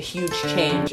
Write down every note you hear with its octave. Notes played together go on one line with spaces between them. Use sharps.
C5
A4
D3
F2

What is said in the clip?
huge change